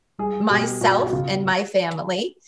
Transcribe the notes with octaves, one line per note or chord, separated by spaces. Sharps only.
G3 G#4
B2 G4
B2 F#4
F#4
C#3 F4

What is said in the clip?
myself and my family.